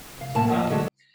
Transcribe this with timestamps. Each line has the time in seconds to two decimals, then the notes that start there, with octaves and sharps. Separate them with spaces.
0.21 F5
0.35 F#2 A2 A#3 A5
0.48 D#2 F3 D#5
0.69 D3 F#3 G#3 A3